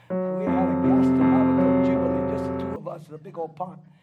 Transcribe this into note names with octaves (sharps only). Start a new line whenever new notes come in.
F#3
F2
C3
F2
F#3
F2